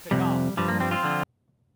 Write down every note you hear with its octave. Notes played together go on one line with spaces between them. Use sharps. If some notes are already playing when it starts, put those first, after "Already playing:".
F2 C3 G3
G2 F3 G3
A#3
G3 C4
C4 F4
D3 F3